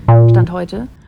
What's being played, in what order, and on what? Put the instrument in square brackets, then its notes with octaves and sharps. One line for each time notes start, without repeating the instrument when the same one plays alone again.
[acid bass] A#2